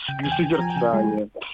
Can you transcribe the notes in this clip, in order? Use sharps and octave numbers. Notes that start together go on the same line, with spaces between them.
C#3 G5
G#5
E2
G5
E2
A#5
F3 G#5
G5
C#3 G#5
G#3